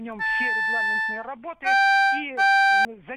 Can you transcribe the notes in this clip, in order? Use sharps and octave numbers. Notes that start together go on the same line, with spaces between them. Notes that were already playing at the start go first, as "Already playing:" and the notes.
A5
G5
G5